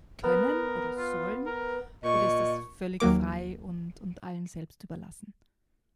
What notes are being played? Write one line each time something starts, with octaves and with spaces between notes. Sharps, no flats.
B3 A#4
F4
A#4
A#2 D#5 C#6
D#2 F#3 A#3 D6